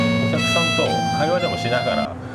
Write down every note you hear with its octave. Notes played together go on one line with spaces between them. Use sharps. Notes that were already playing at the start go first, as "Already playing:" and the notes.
Already playing: A2 F3 A#3 C#5
E5
E3 A3 E4 G5
F5
A3